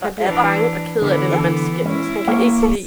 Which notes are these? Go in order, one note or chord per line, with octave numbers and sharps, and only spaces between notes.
E3 D4
D3 E3 B3
G#3 C#4 E4
A#3 C#5 F5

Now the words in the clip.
der han bliver er der. bange og ked af det, når Ja. man skændes. Han kan ikke Præcis.